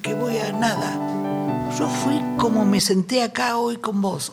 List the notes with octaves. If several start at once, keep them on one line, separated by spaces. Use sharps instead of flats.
D3 B4 E5
D4
D5 G5
G3
E5 A5
D3
D3 G5 B5
D4
E5 A5
G3
D5 G5
D3
B2 E5 A5
D4 E5 A5
B3 G5 B5
B2 E5 A5
B2 E5 A5
D4
B3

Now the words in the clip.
¿Qué voy a...? Nada. Yo fui como me senté acá hoy con vos.